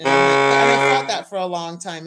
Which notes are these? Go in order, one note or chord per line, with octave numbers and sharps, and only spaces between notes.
C#3